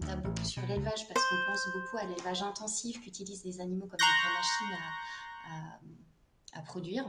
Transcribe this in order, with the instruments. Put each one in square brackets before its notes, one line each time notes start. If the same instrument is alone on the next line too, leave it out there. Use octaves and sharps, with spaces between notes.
[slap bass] D2
A1
B2
C#2
[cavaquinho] C5
[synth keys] A#5 C6 C#6 F#6 G6 A#6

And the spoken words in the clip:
tape beaucoup sur l'élevage parce qu'on pense beaucoup à l'élevage intensif qui utilise des animaux comme des vraies machines à, produire